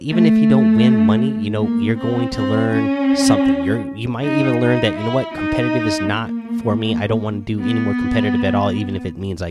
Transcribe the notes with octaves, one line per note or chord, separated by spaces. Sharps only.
A3
A#3
C4
C4
C#4
D#4
D#4
E4
D#4
A#3
B3